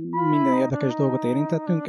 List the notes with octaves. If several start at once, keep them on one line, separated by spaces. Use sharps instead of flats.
F4 B5
E4
D#4
D4
D#4
D4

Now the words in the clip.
minden érdekes dolgot érintettünk.